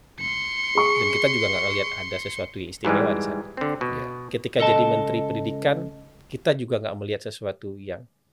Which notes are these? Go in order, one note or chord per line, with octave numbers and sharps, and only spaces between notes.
C6 C#7
G#4 C#6
G#2 E3 G3 G#3
D3 C4
B2
C#2 A4 D#5 A5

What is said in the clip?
Hmm. Dan kita juga nggak ngelihat ada sesuatu yang istimewa di sana. Yeah. Ketika jadi menteri pendidikan, kita juga nggak melihat sesuatu yang